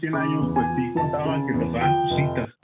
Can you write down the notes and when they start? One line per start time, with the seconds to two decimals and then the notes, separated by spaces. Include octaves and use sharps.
0.13 C#3 D6
0.41 E2
0.56 G#5
0.70 F3
0.97 F1 A5
1.25 C#3
1.54 E2
1.81 F3 G5
2.10 F1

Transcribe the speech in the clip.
100 años, pues sí contaba que pasaban cositas.